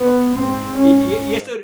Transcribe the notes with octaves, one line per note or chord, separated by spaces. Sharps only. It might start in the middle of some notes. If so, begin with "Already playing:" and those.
Already playing: B3
G#2 C4
C#4